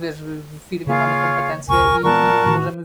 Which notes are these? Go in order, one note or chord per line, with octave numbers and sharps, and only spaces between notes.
C#3 A#3 F4 G#4 C#5 F5
E1 C#2 A#4 G#5 C#6
A#2 E3 G#3 B3 A#4 F#5 A5 C#6
A2 D#3 F#4